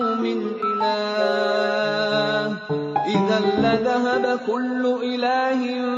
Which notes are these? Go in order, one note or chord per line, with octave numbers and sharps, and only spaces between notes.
E6
F4
A4
E6
A5
G4 C#5 F5
D#3 C#5 G#5
D3
D3
G#5
G3
G4
C#2
A3
G4